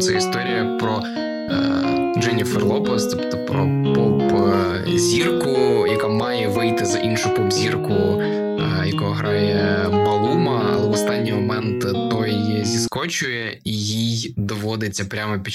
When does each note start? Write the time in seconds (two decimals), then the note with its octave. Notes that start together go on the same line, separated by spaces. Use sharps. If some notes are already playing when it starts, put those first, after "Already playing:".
Already playing: F#3
0.15 F#4
0.49 A#3
0.82 A#3
1.16 D#4
1.50 C#4
1.84 F4
2.18 B2
2.51 G#3
2.85 B3
3.19 D#4
3.52 C#3
3.85 G#3
4.20 F4
4.54 A#4
4.87 F3
5.21 B3
5.55 G#4
5.89 C#5
6.22 B3
6.55 F4
6.90 D#4
7.23 F#4
7.57 D#3
7.90 G#3
8.24 D#4
8.58 D#3
8.92 D#3
9.25 G#3
9.58 D#4
9.93 G#4
10.26 B2
10.60 G#3
10.93 D#4
11.27 B2
11.61 B2
11.94 A#3
12.28 A#3
12.62 A#2